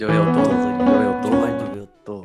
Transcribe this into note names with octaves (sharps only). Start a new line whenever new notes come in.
E3
B3
C#4
B3
B3
C#4
B3
C#4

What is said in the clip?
Yo veo todo, yo veo todo, igual, yo veo todo.